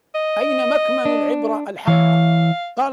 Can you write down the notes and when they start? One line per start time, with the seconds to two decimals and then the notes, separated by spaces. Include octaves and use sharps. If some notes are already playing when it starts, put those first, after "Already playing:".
0.15 D#5
1.05 D4
1.88 E3 C#5 E5 F5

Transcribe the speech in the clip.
أين مكمن العبرة الحق؟ قال